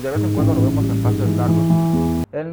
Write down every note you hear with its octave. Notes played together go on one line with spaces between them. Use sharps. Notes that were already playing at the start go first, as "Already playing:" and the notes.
G#2
A1
A1
G3
G#2
E3
E3
E3
E2